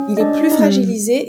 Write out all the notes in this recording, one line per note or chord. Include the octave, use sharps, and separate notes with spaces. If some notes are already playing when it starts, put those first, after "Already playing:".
Already playing: C#4
D#5
D4 G4 D5
D#4 E4 D#5